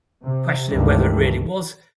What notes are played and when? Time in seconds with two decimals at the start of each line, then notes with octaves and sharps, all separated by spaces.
0.25 C3
0.70 C#2 G2 D#3 E3 G3 A3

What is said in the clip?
questioning whether it really was